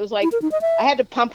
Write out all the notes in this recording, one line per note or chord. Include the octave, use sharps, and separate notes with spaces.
E4
A#4
D#4
D#5
E5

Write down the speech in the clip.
was like I had to pump